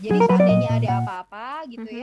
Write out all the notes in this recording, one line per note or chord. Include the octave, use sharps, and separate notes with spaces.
F#3 G#4
A#4
F#3 B4
D5
A#2 D#5
A#2
A#2 F#5